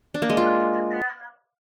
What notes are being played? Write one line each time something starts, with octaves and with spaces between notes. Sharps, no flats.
D4
A#3
G#3
F4